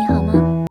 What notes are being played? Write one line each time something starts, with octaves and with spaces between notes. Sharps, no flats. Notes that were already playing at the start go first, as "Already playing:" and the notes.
Already playing: G#5
E2
E3